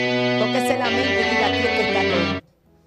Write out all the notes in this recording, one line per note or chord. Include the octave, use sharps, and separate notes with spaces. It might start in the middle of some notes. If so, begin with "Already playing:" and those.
Already playing: B2 B3
A2
G3
F#2
G3
E2
A3
F#2 B3
B3
E2 A3
F#2 G3
G2 F#3
F#2 G3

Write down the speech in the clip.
Tóquese la mente y diga, aquí es que está todo